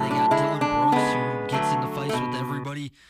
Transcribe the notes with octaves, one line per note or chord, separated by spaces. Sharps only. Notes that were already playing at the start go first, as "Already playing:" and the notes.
Already playing: A2 F#3 A3
D4
D3 G#3 E4
D4
C#3 G#3 B3
D3 F#3 A3
A3
B2